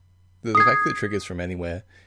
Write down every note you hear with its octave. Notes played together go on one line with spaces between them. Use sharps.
D#6 G#6 C7